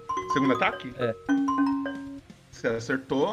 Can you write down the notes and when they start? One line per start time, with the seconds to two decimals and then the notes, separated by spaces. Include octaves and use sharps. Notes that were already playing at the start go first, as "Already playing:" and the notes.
Already playing: A#4
0.09 C6
0.17 F#4 C#6
0.30 C6
0.36 C#6
0.45 F#4
0.55 D#6
0.73 C#5
1.01 A#4
1.29 C#4 C#6
1.48 C6
1.58 C#4
1.66 A#5
1.86 C#5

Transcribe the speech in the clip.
Segundo ataque? É. Você acertou.